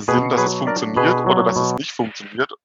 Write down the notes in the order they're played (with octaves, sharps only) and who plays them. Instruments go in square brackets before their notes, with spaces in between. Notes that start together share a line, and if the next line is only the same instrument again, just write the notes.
[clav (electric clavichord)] B2 G#4 B4
F#3 G#4 B4
D4 A#4 D5
B2 G#4 B4
F#3
B2